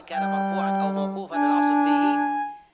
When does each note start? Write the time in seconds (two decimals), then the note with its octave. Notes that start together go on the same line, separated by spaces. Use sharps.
0.12 G3 G5
1.32 D4 G#5